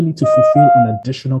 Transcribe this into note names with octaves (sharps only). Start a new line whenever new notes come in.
D#5
F5